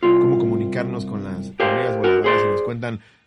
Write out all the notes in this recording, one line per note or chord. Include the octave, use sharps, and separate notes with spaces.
C2 F4
G4 A#4 C5 F5
F#4 A#4
G#4 C5 D5